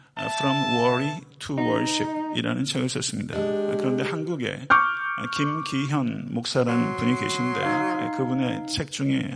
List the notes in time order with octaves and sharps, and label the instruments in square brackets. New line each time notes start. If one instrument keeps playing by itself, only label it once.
[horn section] E5 A5
[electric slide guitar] D#4
[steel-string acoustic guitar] G#3 D4 [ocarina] G4
[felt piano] C#6 D6 F6 G6
[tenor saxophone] F#3 [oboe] C6
[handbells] D#4 F5